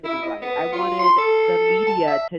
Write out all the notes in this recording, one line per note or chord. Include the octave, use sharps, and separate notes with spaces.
E4
D#5
B3
F4
C6
A4
A5
E5